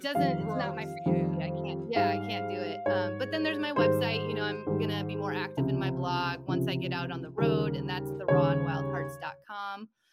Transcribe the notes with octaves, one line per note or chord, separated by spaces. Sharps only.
F2 D#3 G3 F5
F2 D#3 G3
G#2 G3 F5
G#2 G3 C#5
G#2 D#3 G3 C5
G#2 D#3 G3
C#2 C3 F3
C#2 C3 F3
D#2 C#3 G3 A#4
D#2 C#3 G3 C#5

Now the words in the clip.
doesn't, it's not my, yeah, I can't, yeah, I can't do it. Um, but then there's my website, you know, I'm going to be more active in my blog once I get out on the road and that's the raw and wild hearts.com.